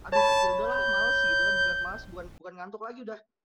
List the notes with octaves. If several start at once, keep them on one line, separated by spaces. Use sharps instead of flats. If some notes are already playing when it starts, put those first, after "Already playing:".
C#5 A5 B5
G6